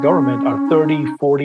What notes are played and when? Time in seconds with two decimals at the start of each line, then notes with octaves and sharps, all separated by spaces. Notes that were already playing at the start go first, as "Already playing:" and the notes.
Already playing: C#4
0.66 D#4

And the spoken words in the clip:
government are 30, 40,